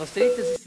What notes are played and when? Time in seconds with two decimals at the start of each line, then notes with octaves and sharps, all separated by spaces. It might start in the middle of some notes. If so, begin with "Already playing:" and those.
0.20 B4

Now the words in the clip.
das dritte, ist